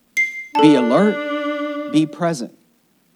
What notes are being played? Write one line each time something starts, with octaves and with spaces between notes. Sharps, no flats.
C7
D4 A4 A5